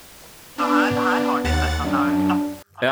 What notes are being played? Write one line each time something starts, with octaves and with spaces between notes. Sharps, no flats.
B3 D4
D#2 F#5 A6
F#2 D4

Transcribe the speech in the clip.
Så her, her, har de sett at det har økt, da. Og ja.